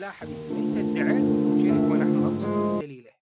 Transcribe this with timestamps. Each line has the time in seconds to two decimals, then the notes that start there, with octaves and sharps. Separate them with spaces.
0.22 D#2
0.47 D3 F3 A3
0.71 D#2
0.96 D3 F3 A3
1.20 D#2
1.44 D3 F3 A3
1.69 D#2 E5
1.93 D3 F3 A3
2.18 G#2
2.42 F3 G#3